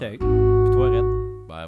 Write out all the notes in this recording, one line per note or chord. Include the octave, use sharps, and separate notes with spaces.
G#1 D#4 F#4